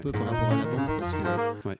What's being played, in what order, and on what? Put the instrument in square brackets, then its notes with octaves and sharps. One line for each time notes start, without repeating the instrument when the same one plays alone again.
[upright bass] F2
[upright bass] G#2 [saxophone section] A#3
[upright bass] A#2
[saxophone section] D#4
[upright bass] A#2
[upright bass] C#3 [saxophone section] C#4
[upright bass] A#2 [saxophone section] D#3
[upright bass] G#2 [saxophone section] C#3
[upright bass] G#2 [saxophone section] D#3
[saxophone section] F3
[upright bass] F2
[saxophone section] D#3
[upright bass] G#2 [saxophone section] F3
[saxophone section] A#3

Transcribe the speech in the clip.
peut par rapport à la banque, parce que Ouais.